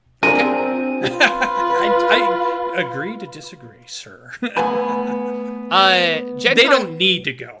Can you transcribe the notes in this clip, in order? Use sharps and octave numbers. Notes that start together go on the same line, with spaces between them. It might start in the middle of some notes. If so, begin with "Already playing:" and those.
C4 D4 F4 G#4 A#4 D#7
F4 B4
A3 B3 B4 G#5 B5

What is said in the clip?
Okay. I, I agree to disagree, sir. Uh, Gen they Con, don't need to go.